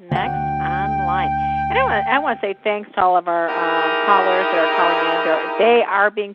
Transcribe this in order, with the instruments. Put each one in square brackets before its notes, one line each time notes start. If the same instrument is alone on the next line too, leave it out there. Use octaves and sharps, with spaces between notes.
[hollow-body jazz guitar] D2 F#5 [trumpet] G5
[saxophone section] D#4 E4 G4 G#4 A#4